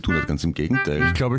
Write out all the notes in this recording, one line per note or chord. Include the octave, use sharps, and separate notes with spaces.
D4
G4
G4